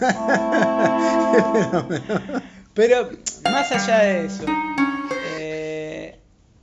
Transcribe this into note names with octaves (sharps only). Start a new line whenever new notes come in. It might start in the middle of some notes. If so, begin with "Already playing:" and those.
A3 C4 E4
F5
G3
D#4
C#4
C5